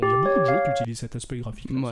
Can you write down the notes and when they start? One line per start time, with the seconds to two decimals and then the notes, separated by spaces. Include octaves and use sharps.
0.02 G4
0.26 C#5
0.48 F5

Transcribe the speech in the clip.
Il y a beaucoup de jeux qui utilisent cet aspect graphique, hein, Ouais.